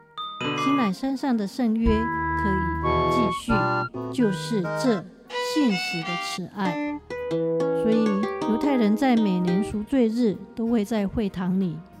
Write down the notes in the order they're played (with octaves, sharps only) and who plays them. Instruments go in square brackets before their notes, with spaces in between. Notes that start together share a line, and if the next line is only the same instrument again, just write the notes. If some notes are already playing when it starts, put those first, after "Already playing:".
[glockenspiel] D#6
[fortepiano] B2 D3 [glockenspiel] D#7 F#7
[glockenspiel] D6 C7
[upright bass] D#2 [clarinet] E4
[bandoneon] E2 B2 [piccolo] C#6
[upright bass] B2 [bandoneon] G3 D4 [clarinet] F4 [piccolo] F6
[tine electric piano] A#2 C4 F#4 [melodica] A3 B3
[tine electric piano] D#3 G6 [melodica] B4
[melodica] G#3 D#4 A#4
C5 E5 F5
[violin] B4 B5
F#5 E7
G4 F5
[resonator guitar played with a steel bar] D4
[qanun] B4
E3
C#4
D4
C#5
G4
D#4
G#4
D#4
G4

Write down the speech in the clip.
西乃山上的圣约可以继续，就是这信实的慈爱。所以犹太人在每年赎罪日都会在会堂里